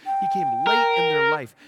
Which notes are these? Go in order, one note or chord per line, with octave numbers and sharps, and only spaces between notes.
G5
A#4